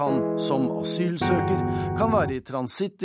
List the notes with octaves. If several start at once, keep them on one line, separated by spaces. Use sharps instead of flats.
E3 G#3
G1 E2 F#4 F#5 G5 A#5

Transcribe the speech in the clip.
han som asylsøker kan være i transitt